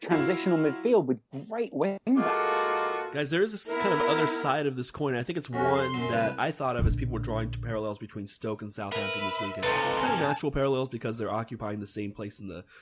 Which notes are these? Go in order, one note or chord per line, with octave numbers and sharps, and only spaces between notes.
F#3 E4 F4 C7
A#2 G#3 A#3 F4 F#4 A4 D6
B3 E4 A#4
F2 C#4 F#4
C6
F#2 F#3
C2 B4
A#1 D3
A#4 B4 E5
C#2 C3 A3 D#4 F4 B4
A#4 G#5 A5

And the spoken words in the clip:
transitional midfield with great wing backs. Guys, there is this kind of other side of this coin. I think it's one that I thought of as people were drawing parallels between Stoke and Southampton this weekend. Kind of natural parallels because they're occupying the same place in the